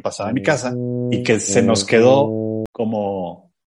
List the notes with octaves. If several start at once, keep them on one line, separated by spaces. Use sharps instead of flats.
G2
B2
G2
A2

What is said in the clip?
pasaba en mi casa y que se nos quedó como